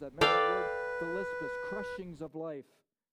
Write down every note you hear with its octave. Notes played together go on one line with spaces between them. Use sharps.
A4 B4 D5 F5 G5